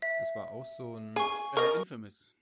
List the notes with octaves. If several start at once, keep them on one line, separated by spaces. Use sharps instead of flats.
E5
G#4 G#5 C#6
A#4 D#5 C#6